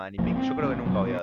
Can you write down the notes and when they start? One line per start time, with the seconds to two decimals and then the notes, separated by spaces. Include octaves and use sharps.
0.18 B1 G#2 F3 A#3
0.36 C4
0.57 A1 C#3
0.85 F#1 B2 F#3
1.05 B2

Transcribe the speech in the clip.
a Danny Pink. Yo creo que nunca voy a